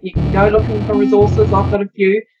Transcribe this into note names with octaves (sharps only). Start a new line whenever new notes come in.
C#2 A2 D3 F#3
E2 A#2
C4
F2 A2 C3 F3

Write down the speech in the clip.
You can go looking for resources. I've got a few.